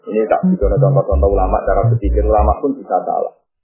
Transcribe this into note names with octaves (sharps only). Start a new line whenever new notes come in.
F#3
G#1
C#3
C#2
G1
D1
A#2
A#1
C2